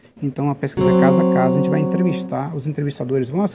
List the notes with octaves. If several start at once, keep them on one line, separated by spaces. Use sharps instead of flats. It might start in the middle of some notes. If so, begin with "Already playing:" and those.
F#3 C4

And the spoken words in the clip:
Então, a pesquisa é casa a casa, a gente vai entrevistar, os entrevistadores vão às